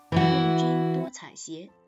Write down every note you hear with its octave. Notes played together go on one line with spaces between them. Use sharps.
E3 E4 F#4